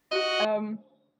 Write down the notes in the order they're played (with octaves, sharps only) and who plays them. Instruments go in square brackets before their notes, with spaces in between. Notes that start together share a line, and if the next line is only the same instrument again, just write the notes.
[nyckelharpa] F#4 [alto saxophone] D#5